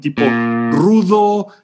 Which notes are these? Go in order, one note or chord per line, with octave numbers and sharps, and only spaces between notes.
A#2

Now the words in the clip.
tipo rudo,